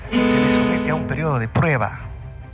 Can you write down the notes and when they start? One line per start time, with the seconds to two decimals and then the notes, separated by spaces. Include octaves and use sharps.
0.11 G#3 B3 A4